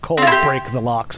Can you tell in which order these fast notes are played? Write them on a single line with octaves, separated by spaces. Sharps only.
C4 F4 E4 G4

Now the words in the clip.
Coal break the locks